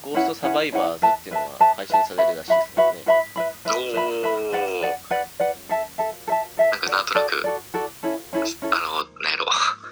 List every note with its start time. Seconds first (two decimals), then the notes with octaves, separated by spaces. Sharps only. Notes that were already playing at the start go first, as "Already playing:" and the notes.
0.14 C#4 E4 B4 F#5
0.43 C#4 E4 B4 F#5
0.72 C#4 E4 B4 F#5
1.02 B4 E5 A5
1.31 B4 E5 A5
1.60 B4 E5 A5
1.90 B4 E5 A5
2.18 F#4 B4 E5 B5
2.48 F#4 B4 E5 B5
2.77 F#4 B4 E5 B5
3.06 F#4 B4 E5 B5
3.36 B4 E5 B5
3.65 B4 E5 B5
3.93 B4 E5 B5
4.23 B4 E5 B5
4.53 B4 D5 F#5
4.81 B4 D5 F#5
5.11 B4 D5 F#5
5.40 B4 D5 F#5
5.69 A4 E5 A5
5.98 A4 E5 A5
6.27 A4 E5 A5
6.57 A4 E5 A5
6.86 F#4 A4 D5
7.15 F#4 A4 D5
7.44 F#4 A4 D5
7.74 F#4 A4 D5
8.03 C#4 E4 A4
8.33 C#4 E4 A4
8.62 C#4 E4 A4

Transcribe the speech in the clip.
ゴーストサバイバーズっていうのが配信されるらしいですからね。おー。なんかなんとなく、あの、なんやろ。